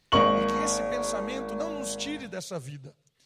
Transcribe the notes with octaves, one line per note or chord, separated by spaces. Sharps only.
G#1 A#3 A#4 D#5 C#6 F#7